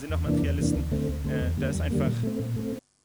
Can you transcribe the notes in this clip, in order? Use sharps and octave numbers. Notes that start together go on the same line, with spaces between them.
E2
C3 E3 A#3 D4
E2
C3 E3 A#3 D4
D2
D3 A3 C4
D2
D3 A3 C4
E2
D3 G3 A#3
E2
D3 G3 A#3
A#2
A3 C4
A#2
A3 C4